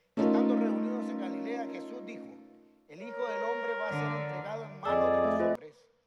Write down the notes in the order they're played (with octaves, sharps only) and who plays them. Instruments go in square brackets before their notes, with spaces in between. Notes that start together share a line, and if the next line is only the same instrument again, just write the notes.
[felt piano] A3 C#4 D#4 F4 A#4
[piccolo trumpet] A#4 [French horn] C#5
[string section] D3
[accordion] F2 G#4 D5 [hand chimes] D#5 E6
[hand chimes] A3 E5
F4 C5 D#5